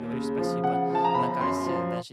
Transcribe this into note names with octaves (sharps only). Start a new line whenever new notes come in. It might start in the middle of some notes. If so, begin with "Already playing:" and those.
Already playing: D#2
C#3
F3
C#3 F#5
F3
A5
A#5
G1 B5
F#2 C6
F3